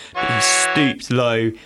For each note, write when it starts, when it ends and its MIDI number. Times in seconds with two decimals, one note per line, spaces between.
0.16 0.92 52
0.16 0.92 66
0.16 0.92 73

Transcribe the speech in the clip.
But he stoops low.